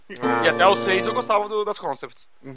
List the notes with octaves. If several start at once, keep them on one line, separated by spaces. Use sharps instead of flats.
A#2 C#3 C4 A4 A#4 D5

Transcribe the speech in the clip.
Ah, E até o 6 eu gostava do- das concepts.